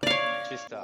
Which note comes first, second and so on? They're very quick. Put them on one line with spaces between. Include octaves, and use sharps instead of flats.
D5 F5 C#5